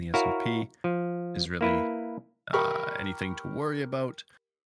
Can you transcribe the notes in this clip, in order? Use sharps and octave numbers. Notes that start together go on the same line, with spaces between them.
E4 F#4 A#4 C#5 F5
F3
A#3 E4 B4
G4 A#4 B5 C#6